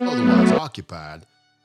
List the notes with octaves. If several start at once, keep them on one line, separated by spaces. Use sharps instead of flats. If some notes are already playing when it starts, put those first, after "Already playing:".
Already playing: B3
F#3 A3